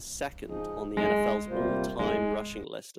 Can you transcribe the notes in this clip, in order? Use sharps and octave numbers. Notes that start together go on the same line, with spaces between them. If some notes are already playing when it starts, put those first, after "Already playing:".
F3 G#3 D#4 G#4 D#5
G#3
C3 G3 A#3 F4 C5
G#3